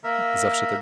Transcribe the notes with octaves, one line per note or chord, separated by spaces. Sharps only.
A#3 A#4 E5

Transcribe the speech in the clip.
Zawsze tak